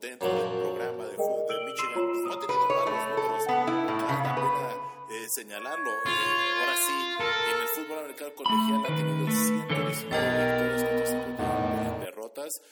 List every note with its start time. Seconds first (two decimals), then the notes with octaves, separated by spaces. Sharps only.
0.21 F#2 A#2 F3 F#3
1.17 G#4 A#4 D5 D#5 G5
1.49 E6 D7 F#7 G7
1.78 C6 E6 C7 D#7 E7
1.95 F4 C#5 A#5
2.25 A#5 D#6
2.49 B4
2.70 C#5
2.87 A3
3.17 A4
3.49 B3
3.67 E4
3.88 A2
4.09 C#3
4.25 B3
4.37 B4
5.54 C#5
6.06 F4
7.20 A4 A#4
8.46 A3 B5
8.85 D#3 B4
9.27 A3 B4
9.70 D3 E3 A4 C#5
10.11 B1 B3 G4 A#4 D#5 G5 A6
11.39 F1 E2 A2 D3 D#3